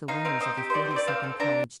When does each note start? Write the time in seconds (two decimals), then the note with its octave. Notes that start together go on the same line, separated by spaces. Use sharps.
0.08 D#4 F5
0.25 C4 F5
0.41 C4 D#5
0.57 G4
0.70 C5
0.74 D#4 D5
0.85 C5
0.91 C4
0.96 D5
1.07 C4 F5
1.23 A4
1.40 D4 A#5